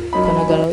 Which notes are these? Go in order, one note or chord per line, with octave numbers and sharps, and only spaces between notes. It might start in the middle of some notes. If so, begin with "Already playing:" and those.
F#2 F#3 D#4 B5
B5
G#5
F#3 D#4